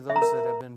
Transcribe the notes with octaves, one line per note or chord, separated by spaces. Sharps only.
E5
A#5
A#4